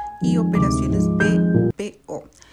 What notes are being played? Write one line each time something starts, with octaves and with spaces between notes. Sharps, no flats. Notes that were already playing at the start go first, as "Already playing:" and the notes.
Already playing: G#5
F2 D#3 G#3
D2 C3 D#3 G#3 D6
G#2 F3 G#3
F2 D#3 G#3 G6
A#2 G3